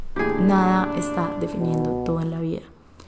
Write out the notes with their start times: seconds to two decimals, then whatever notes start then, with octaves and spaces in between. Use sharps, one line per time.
0.16 D#2 A2 D4 G4 G#4
1.61 B2